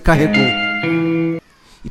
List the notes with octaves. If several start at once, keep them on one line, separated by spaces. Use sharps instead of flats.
G#2
F5
E3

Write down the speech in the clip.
carregou. E